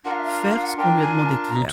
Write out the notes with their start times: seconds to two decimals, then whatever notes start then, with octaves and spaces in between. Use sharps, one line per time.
0.05 D4 F4 A#4 F#5
0.11 F5
0.19 E5
0.26 F5
0.51 F5
0.63 F#5
0.77 D4 F4 A#4 G5
1.02 G#5
1.26 A5
1.50 A#5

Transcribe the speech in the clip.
faire ce qu'on lui a demandé de Nous faire.